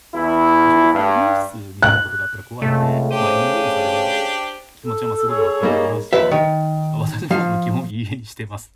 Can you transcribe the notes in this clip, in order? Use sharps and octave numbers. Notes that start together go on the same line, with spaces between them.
E2 E4
G2
F#6
C#2 C3 A3
C#3 D4 G4 C5 D#7
A4
G#4 C#5
G3 A#3 D#4
D#2 F3 B4 E5
D#3
F3 F5